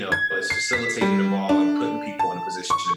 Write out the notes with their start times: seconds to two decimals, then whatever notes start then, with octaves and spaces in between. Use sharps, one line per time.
0.12 G#6
0.50 C7
0.73 B6
1.01 G3
1.49 D4
2.19 A5
2.70 C#6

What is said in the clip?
know, is facilitating the ball and putting people in a position to